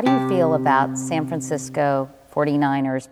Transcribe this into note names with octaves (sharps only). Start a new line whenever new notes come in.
C3 G4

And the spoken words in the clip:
do you feel about San Francisco 49ers